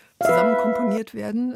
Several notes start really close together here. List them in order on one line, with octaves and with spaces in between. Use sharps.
F5 E5 B4